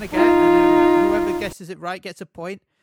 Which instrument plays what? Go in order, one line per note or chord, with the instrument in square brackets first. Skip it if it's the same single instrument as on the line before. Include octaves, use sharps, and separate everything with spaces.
[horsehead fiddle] D#4 F4